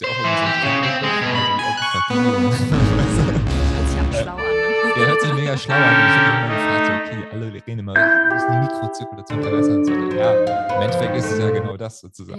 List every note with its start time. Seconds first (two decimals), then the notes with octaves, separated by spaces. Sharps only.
0.04 C5
0.24 E3
0.46 G4
0.62 C#3
0.83 C4
1.03 G#3
1.22 B2
1.35 B5
1.59 G#5
1.77 C#6 F#6
2.10 B3
2.72 G#1 G#2
3.46 C#2
4.38 A4 D5
5.69 D3 C#4 G4 A4 A#4
6.48 A3 D#4
7.96 E4 G6
8.30 G4
9.30 D3
9.43 D5
9.87 F#3
10.11 F3
10.23 D#4
10.47 F5
10.69 B3
10.88 F3
11.02 D#3
11.23 A3
11.41 A#2